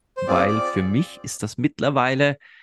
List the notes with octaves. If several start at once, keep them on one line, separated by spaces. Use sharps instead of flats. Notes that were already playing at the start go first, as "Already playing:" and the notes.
C5
C4 F4 G#4 D5
D5